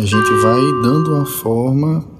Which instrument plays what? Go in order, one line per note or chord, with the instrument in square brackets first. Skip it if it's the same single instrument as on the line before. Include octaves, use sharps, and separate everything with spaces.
[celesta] F#4 C6 D6 G6 F7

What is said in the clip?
A gente vai dando uma forma